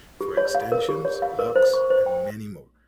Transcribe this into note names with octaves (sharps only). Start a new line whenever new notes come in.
G4
C#5
F5
A#4
G4
C#5
F5
A#4
C5
C#6
C5
G5